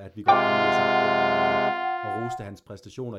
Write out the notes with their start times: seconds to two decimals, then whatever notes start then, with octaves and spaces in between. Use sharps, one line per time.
0.28 C3 G#3 F4 F#5 G5 D6